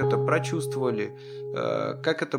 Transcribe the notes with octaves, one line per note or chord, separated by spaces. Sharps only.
C3 G#4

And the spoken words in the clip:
это прочувствовали. Э, как это